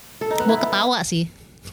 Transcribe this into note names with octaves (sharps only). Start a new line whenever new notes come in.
A4
D#4
B3
E4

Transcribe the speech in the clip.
gue ketawa sih,